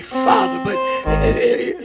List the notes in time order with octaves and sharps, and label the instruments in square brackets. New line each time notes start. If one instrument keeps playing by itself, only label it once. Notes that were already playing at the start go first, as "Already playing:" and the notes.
[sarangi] C4
C5
[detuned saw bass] G#1 [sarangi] D#3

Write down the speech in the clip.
father, but uh, uh,